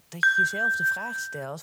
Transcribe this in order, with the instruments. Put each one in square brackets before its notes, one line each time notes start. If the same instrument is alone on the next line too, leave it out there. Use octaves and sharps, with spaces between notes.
[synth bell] G6